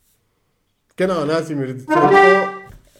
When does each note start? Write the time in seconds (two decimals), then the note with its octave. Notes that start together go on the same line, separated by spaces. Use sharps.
1.90 D#4
1.95 F4
2.00 D3
2.05 G3
2.10 G4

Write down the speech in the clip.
Genau, dann sind wir wieder zurückgekommen.